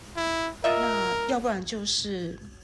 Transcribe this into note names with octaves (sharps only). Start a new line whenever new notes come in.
E4
F4 A#4 D#5 E5